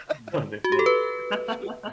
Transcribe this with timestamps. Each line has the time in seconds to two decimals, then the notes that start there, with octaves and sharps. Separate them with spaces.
0.64 F#4
0.72 G4
0.79 A4
0.86 B4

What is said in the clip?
そうですね。